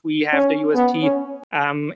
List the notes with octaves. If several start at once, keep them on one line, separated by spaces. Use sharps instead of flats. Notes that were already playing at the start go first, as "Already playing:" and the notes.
C#4
B3
C#4